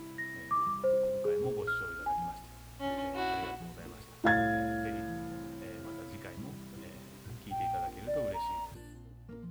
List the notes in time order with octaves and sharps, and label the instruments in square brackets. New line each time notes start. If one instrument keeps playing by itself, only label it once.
[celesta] A#6
D6
C5
G#4
F6
G#5
[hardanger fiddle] C#4
E4 F#4
[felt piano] A2 F5 G#6 A6
[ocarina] G5
D5
A#5